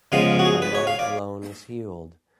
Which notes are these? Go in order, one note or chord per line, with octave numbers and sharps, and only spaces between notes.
C#3 F3 G#3 B3 F5
F#4
G#4
B4
C#5
F5
D5